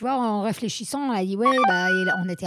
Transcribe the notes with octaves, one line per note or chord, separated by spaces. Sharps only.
C#6
A#6
D6
G5
F#6